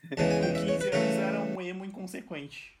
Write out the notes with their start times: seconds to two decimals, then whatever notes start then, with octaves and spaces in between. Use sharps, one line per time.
0.17 E2 C#3 E3 G#3 A5
0.31 G#5
0.43 G5
0.55 E5
0.68 C#5
0.81 B4
0.92 C#3 E3 A3 A#4